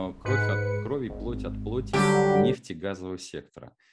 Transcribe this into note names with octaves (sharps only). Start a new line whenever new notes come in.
G#2 B4 C#7
G#1
D3 F#3 G3 G4